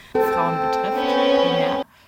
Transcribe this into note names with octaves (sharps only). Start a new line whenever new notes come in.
C4 A4
B3 C#4